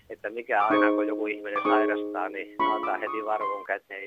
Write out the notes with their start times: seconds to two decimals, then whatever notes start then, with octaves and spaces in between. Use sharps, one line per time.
0.60 D6
0.70 D#4 G#4 C5 C#6 D#6
1.56 D6
1.65 D#4 G#4 C5 C#6 D#6
2.59 D4 F4 G#4 C#5 B5 C#6
2.83 D6 E6
3.07 C#6 D#6
3.30 C#6
3.41 C6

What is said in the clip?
että mikä aina kun joku ihminen sairastaa, niin mä otan heti varvun käteen